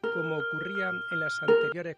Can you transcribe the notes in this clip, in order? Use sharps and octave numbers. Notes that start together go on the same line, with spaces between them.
A#4 F6
F6
F6
F6
A#4 F7